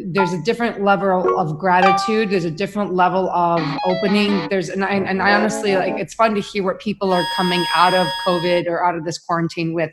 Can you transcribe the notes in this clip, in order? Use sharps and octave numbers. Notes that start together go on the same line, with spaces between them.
A5 B5 F6
F#4 A#4 C#6
G5 D6
D#3 C#4
G#5
E5
G#3
D4 B4
A2 C#3 G#3
F#2 A#3
E4 F#4 G#4 C5 C#5 F5
A3 C#4
D3 D#3 C4 C#4 F#4 F#5
G#3 A3 C4 D4
A#5 G#6